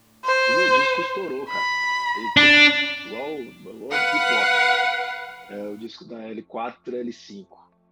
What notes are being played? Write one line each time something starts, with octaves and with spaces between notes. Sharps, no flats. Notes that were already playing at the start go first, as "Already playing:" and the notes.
C5
B5
D4
B4 F5 F#5